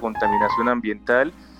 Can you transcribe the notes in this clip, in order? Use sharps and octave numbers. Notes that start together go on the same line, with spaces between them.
G#5
A5
A#5
B5
C6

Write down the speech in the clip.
contaminación ambiental